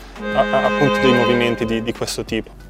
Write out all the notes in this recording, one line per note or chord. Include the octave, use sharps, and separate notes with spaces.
G#3 C5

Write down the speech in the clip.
appunto dei movimenti di, di questo tipo.